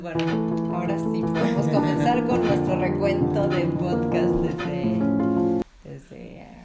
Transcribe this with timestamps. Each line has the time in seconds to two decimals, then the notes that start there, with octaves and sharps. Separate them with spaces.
0.15 E3
0.32 A3
0.51 E3
0.70 E4
0.87 E3
1.05 A3
1.23 E3
1.40 A#3
1.60 E3
1.76 D4
1.96 E3
2.14 A#3
2.31 F2
2.49 D3
2.67 F2
2.85 G3
3.03 F2
3.21 D3
3.39 F2
3.57 E3
3.75 F2
3.92 A#3
4.11 F2
4.28 E3
4.46 F4
4.65 F3
4.83 A2
5.00 C#4
5.19 F4
5.36 F3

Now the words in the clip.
bueno, ahora sí podemos comenzar con nuestro recuento de podcast desde, desde